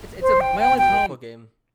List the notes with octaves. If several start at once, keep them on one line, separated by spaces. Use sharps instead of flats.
C5
G5
G5
G5